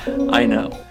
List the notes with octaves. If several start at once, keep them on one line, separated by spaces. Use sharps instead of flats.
B3 C#4